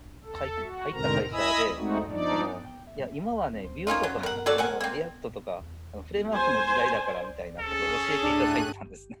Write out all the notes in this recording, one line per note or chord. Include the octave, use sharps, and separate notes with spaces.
A4
F#4
G#2 B2 D3 C4 A#4 A#5
E4 D#5 G#5 B5 D#6 E6
G#3 A3 C4 D#4 F#4
F3 D4 D#4 D5
A#3 C#4 D#4 F4
F#3
A#4 F#5
F#3 F#4 A4 D5
A#4 F#5 G#5
A#3 C4
C5 G#5
C#4 G#4 A4
A2 D4 F#6 D#7